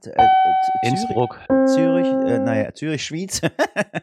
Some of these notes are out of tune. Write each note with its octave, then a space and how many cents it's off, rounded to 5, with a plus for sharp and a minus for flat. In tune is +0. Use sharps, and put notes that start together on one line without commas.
F#5 +35
C4 +25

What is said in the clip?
Äh, t- Zürich, Innsbruck. Zürich, äh, naja, Zürich, Schwyz.